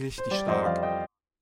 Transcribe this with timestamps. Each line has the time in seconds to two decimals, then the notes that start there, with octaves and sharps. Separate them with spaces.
0.18 C5
0.31 G3 D5
0.48 F2 C5 D#5
0.65 F2 D5 F5
0.83 D#5 G5